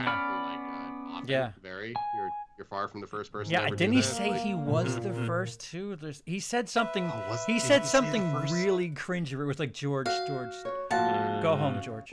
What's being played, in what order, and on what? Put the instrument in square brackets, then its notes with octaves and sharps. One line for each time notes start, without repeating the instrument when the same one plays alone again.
[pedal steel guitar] B3 C#4 D5 B5 F6
G#5
[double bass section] G#2
A#3
A#2
[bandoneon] B4 E5
[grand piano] F#4 [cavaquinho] F5
[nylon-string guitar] C#5
[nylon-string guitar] F3 A#3 C4 [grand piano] F#4 F5 F#5 [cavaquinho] A5
[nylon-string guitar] C#3